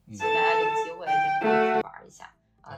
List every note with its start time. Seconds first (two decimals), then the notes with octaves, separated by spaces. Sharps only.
0.20 A4 A5
1.08 G5
1.41 A3 F#4